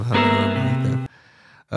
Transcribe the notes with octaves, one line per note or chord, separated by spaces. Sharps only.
A#3 B3 G#4 A#4 C#5 E5
C3